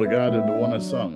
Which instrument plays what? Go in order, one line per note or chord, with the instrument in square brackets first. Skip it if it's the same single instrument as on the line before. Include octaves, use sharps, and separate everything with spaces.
[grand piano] B3 [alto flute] E5
[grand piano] A2
D4
F#3
[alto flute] C#5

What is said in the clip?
the guy that the one that sung.